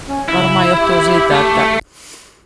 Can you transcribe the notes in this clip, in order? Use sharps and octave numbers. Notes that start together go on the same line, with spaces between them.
C#4
C#3 E4
G4
A3